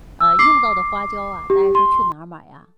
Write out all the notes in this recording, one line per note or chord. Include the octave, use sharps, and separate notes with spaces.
E6
D6 C7
G4
C6